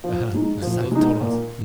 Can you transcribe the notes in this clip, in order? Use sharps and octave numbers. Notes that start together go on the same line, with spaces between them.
F3
G#3 D#4
F3
G#3 D#4
A#2